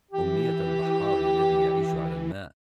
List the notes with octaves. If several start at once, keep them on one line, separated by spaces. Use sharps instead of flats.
E3 G4